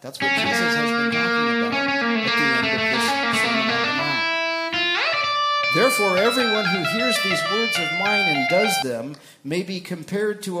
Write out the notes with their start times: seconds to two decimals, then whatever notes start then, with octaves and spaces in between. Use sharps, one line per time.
0.22 C#4
0.37 A3
0.45 C#4
0.52 A#3
1.12 A#3
1.72 C#4
1.88 C#4
2.01 A#3
2.15 A3
2.27 A#3
2.63 A3
2.78 A3
2.93 A#3
3.08 C#4
3.23 A#3
3.33 A3
3.44 A#3
3.54 A3
3.69 A#3
3.84 D4
3.99 E4
4.74 F4
5.04 E5
5.14 D5
5.24 D5
5.64 D5
6.17 F5
6.25 E5
6.40 G5
6.55 F5
6.65 G5
6.75 F5
6.84 E5
7.00 E5
7.15 D5
7.30 E5
7.46 D5
7.75 F5
8.05 G5
8.35 F5
8.50 F5
8.65 G5